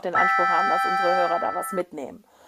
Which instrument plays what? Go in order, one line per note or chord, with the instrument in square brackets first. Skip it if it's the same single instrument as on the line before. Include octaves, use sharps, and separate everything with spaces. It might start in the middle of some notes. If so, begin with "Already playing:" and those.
[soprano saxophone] G5 [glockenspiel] E6 A6 B6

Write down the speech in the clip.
den Anspruch haben, dass unsere Hörer da was mitnehmen.